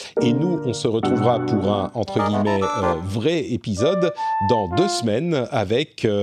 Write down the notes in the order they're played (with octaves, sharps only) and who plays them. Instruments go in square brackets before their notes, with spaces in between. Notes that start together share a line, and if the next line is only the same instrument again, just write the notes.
[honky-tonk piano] D3 A#3 A#4
G2 B2 F#5 E6
[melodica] G3
G#4 A#4 D5 D#5
G#3 A3 B3
E4 A5 A#5
D4 D6 E6
A#3 D4 F4 G4
[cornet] D5
A5
F4